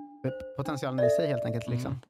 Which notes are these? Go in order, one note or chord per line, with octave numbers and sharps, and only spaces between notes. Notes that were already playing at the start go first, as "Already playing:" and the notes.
Already playing: D4
C5
D4
D5
A4 E5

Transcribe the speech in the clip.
potentialen i sig helt enkelt? Liksom? Mm.